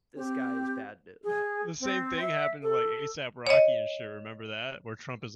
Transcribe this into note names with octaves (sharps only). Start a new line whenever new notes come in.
C4 G4
G#4
C4
E5
A4
C#5 D#5